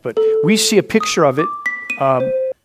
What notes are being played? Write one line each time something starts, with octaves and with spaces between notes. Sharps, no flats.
A4
D#6
D6
B6
D#7
C5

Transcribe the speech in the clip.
But we see a picture of it um,